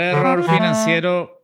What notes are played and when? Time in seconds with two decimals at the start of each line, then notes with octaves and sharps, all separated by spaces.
0.12 D3
0.24 C4
0.36 F4
0.47 E3
0.59 A3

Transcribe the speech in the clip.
error financiero